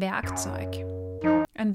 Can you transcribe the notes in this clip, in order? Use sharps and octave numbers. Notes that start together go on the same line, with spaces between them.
F#2
F3 D#4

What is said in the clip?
Werkzeug. Ein